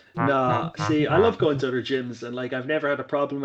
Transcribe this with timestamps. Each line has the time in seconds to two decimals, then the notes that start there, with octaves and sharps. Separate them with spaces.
0.17 A#2 E3
0.48 A2 D#3
0.63 E3
0.78 G#2 D#3
0.88 B2
0.99 D3
1.09 F#2 C#3
1.40 C3
1.55 C3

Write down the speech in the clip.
Nah, see, I love going to other gyms and like I've never had a problem